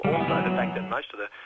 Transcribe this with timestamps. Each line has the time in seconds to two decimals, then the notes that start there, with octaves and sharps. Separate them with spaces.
0.05 G3
0.12 E3
0.20 B3
0.28 E3
0.36 F#3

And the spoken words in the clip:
Also, the fact that most of the,